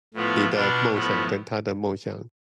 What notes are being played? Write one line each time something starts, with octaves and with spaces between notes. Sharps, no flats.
A2 F3 B3 F4
B2 B3 D4 F4
A2 F3 B3